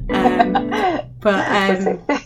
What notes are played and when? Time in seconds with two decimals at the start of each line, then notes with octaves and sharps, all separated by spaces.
0.09 A3 B3 D4 B4